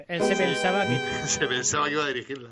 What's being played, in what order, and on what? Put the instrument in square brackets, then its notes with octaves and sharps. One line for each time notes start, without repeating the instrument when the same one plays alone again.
[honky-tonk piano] G#3 B3 G4 [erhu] G5